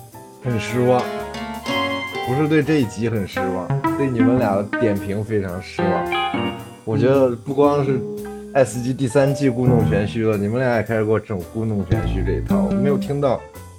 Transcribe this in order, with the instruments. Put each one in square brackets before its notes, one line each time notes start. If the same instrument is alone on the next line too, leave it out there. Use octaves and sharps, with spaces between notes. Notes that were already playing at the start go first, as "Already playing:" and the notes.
[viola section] G#3
[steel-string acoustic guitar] A3 F4 G#4
A3 A#3
[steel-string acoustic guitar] A#2 C#4 F#4 [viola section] C6
[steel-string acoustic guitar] G4
[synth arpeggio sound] C4
C#3
E4
C4
A2
D#4
[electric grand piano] F3 [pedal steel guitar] G4 C5
[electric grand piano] F4
[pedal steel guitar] G#4 G5
[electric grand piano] G2 A#2 [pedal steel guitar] C#4 A#5
[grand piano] D3
G#3
D5
D#2
[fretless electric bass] A2
A1
G3
G3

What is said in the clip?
很失望，不是对这一集很失望，对你们俩的点评非常失望。我觉得不光是《爱斯基》第三季故弄玄虚了，你们俩也开始给我整故弄玄虚这一套，我没有听到